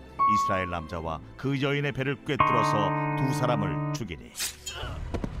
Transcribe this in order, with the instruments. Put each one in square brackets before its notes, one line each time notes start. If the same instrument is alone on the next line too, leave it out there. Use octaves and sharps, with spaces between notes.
[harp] C#6
[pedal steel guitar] D3 D#4 C6 C#6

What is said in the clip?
이스라엘 남자와 그 여인의 배를 꿰뚫어서 두 사람을 죽이니